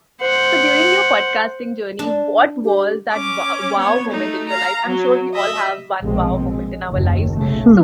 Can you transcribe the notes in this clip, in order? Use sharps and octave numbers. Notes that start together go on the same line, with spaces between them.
C5 F#5
D4
G4
C#4 D6
B3 C#5
A3 D#4
F5 A#5
F#3
D#5 E5
A#1 B2 G#3 C4
G#3
F#1 D#2 D#3
B1 C#3 A3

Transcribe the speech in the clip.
so during your podcasting journey, what was that wow moment in your life? I'm sure we all have one wow moment in our lives. So Hmm.